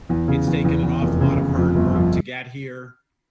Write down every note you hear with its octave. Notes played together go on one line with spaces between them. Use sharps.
E2
C#3
E2
E2
E2
F1
C#3
F1
F2
G1
F3